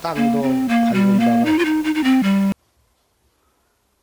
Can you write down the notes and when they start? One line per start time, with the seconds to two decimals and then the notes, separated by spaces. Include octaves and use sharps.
0.16 A#3
0.43 C4
0.68 A#3
0.94 G3
1.20 A#3
1.45 D#4
1.59 F4
1.65 D#4
1.84 D#4
1.95 D#4
2.04 C4
2.23 G3